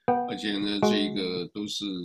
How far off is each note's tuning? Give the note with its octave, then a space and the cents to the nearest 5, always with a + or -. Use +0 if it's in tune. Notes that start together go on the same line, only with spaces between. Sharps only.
B3 -20 G5 +0
G#3 +15 F#4 +0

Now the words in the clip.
而且呢，这个都是